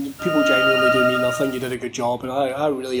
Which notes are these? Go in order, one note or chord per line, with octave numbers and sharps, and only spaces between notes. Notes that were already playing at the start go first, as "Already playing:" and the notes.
D#5 F6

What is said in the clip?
people genuinely do mean I think you did a good job, and I, I really